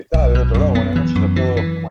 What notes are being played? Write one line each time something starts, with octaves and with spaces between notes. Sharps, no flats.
B1
B2
F#2
B3
E3
F#2
E3
E3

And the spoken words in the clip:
está del otro lado, buenas noches a todos, ¿cómo